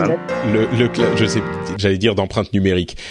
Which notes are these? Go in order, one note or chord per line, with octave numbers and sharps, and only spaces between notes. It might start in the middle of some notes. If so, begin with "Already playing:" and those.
Already playing: G2 D3 F3 C4
A#1 A#2 F3 C5
F2 D#3 G3 A#3 A#4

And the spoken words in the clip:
le, le je sais, j'allais dire d'empreintes numériques.